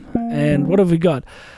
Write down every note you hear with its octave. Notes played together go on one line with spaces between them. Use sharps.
A#3
F#3 C4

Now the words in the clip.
And what have we got?